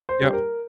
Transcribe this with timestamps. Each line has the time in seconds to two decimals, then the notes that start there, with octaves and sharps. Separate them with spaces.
0.09 C5
0.21 G3 D4 G4
0.33 A#4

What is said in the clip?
Ja.